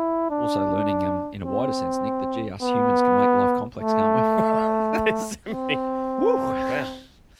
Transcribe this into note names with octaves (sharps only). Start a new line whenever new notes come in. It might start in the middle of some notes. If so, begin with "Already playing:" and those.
Already playing: E4
D4
C4
B3
A3
C4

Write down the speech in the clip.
Also, learning um, in a wider sense, Nick, that gee, us humans can make life complex, can't we? There's so many. Woo! Wow.